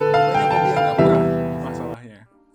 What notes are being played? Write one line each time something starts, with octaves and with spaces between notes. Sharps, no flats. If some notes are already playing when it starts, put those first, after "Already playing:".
Already playing: D3 A4 B4
F5
G5
A5
G5
F5
E2 C3 E3 G3 E5